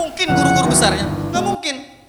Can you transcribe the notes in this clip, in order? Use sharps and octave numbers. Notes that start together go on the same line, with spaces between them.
G1 F2 C#3 E3 F#5
D#2 D#3 F#3 B3 E4
G1 G2 E3
B2 G#3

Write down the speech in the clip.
mungkin guru-guru besarnya, nggak mungkin.